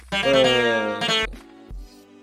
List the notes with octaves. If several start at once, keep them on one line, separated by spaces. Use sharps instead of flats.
G3
A#3
A3
A#3
A#3
A3